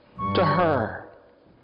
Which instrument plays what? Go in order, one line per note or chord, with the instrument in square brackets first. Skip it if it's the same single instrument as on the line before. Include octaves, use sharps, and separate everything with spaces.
[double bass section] G2 [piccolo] C#6